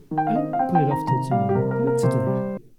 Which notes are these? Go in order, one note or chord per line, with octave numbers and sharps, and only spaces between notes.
D#3
G5
F5
C4 D#5
F5
C4 G5
G5
D#3
A#5
C3 A#5
G3 F5
G4
C3 A#4
A#4
A#3
A#4
C3 C5
G3